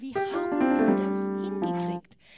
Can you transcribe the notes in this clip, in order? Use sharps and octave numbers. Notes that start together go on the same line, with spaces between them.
G4
F4
D4
C4
D4
A3
G3
F3